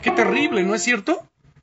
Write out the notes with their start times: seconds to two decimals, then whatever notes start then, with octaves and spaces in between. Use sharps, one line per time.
0.08 F#4
0.14 F4
0.20 A#4
0.26 F4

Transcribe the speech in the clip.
¡Qué terrible! ¿No es cierto?